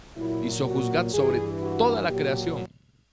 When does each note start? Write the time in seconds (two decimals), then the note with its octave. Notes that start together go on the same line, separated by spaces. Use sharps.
0.16 A#2 F#3 E4
0.64 F#4
1.12 G2 E3 G#4
1.61 F#4
2.08 A#2 F#3 G4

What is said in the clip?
Y sojuzgat sobre toda la creación.